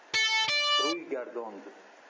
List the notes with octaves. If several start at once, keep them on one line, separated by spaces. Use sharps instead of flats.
A4
D5